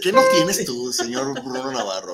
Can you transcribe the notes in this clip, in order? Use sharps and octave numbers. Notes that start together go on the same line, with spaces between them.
C5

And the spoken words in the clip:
¿Qué no tienes tú, señor Bruno Navarro?